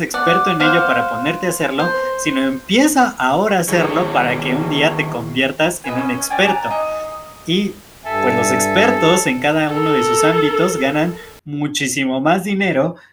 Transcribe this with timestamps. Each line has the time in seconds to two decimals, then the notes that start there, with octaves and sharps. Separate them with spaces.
0.14 D5 F#5
0.60 C5 F5 F#5
1.79 C5
3.69 D#3 E4 G#4 C#5
5.84 D#4 F#4 B4 G#5
5.98 C#4
6.30 C#4 D5 G5 G#5
6.48 A#5 D6 F#6
6.71 D#4
8.05 G2 A4 E5 G#5
9.68 A4 A#4